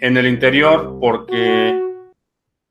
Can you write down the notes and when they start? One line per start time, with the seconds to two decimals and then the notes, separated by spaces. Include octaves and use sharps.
0.24 C2
1.29 F#4